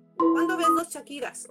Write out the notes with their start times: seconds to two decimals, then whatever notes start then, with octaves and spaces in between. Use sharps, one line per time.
0.20 E4 B4 C6
0.63 E4 D#6